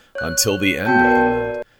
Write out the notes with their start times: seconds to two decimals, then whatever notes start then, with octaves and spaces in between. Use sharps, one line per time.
0.15 C#5 F#6
0.85 B3 F#4 G5 A5 G6
1.04 A#4 B4 D5
1.26 D5